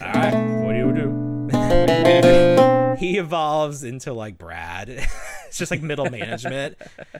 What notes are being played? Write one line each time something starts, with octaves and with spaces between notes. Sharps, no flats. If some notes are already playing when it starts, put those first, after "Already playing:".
B2 A3 B3 D4
G#3
A3
B2 B3 D4
B2 G#3 B3 D4
F3
E3
F3
B2 F3 B3 D4
C4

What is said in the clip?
All right. What do you do? What do you mean to do? He evolves into like Brad. it's just like middle management.